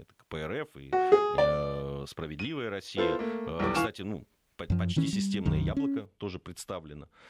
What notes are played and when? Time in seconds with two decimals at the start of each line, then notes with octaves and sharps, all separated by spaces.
0.93 F#4
1.12 G#4
1.38 D5
2.40 D#7
2.97 B3 E4 F4 A4 C5
3.19 A3 A#3
3.60 B1 E2 G3 D6
3.75 E3 F5 G#5 C#6 F6 E7
4.70 F#2 F3
4.96 D#3 E3 C#4
5.13 G3
5.45 C2 F#2 D#3
5.77 C#4